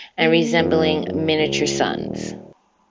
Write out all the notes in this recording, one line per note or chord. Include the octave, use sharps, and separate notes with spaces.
A#3
F2
F#2
C#2
D#1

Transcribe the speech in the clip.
and resembling miniature suns.